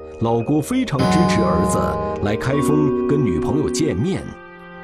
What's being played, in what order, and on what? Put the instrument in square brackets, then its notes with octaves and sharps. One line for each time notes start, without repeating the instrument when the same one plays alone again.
[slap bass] D2 G2 E3 [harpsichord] F#3 B3 [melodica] G#3
[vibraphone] B3 C#4 F#4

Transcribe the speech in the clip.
老郭非常支持儿子来开封跟女朋友见面。